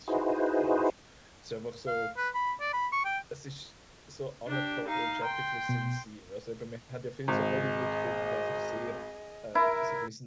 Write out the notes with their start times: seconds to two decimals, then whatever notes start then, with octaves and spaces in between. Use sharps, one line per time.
0.08 D#4 E4 F#4 G#4 B4 C5
1.87 F5
2.17 B4
2.34 B5
2.60 D5
2.73 B5
2.92 C#6
3.05 G5
4.48 D4 G4
4.88 D#4 F5
5.24 G5 C6
5.69 B2
7.28 G#1 G#4 D#5
9.55 E4 A#4